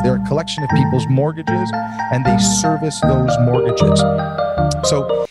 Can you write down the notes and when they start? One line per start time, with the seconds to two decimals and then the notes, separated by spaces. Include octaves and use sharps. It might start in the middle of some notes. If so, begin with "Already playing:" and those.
Already playing: C2 A#2 G3 F5 A5
0.58 A5
0.69 G2 D#3 A3 G5 A#5
1.47 A2 A3 G5 A#5
1.73 F5 A5
1.99 G5 A#5
2.25 C2 A#2 G3 A#3 F5 A5
2.64 F5 A5
3.03 D2 C3 D#3 A#3 D#5 G5
3.28 D5 F5
3.54 G4 A#4
3.69 D#5
3.80 F2 D#3 G3 A#4 D5
3.92 D#5
3.99 D5 F5
4.18 D#5 G5
4.38 D5 F5
4.57 D#2 D3 F3 D5 F5
4.83 C5 D#5
5.09 A#4 D5